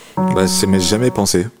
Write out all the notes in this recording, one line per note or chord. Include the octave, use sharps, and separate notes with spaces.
F#3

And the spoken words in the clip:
Bah, c'est mais j'ai jamais pensé.